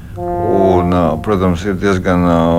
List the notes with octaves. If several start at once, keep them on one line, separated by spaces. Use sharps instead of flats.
F3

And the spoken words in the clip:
Un, protams, ir diezgan